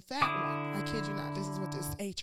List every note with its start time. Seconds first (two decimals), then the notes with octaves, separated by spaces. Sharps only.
0.22 D3 E4 D6 D#6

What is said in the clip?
fat one." I kid you not. This is what this eight